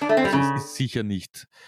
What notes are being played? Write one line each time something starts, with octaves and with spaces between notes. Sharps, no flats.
D4
A3
C4
G3
C#3